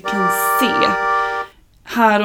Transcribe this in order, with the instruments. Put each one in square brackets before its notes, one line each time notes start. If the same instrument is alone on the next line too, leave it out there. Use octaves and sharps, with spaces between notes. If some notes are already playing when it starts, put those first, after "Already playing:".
[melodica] G4 A#4 D5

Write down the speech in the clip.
kan se här